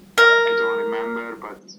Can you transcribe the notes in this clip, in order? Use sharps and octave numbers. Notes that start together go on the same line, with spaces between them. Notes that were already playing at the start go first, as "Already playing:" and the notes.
A#4